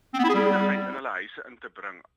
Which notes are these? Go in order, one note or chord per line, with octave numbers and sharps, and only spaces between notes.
C4
B3
E4
G#4
G3